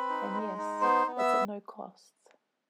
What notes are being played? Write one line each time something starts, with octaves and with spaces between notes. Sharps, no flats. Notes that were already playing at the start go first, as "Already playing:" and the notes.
Already playing: C4 B4 B5
D#4
G#3
D#4
B3 C5 C6
B3
E5 E6